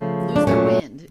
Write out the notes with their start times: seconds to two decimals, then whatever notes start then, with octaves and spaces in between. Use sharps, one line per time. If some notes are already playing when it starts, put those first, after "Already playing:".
Already playing: C#3 F3 A3
0.36 D4
0.47 A#2 F#3 A3 C#4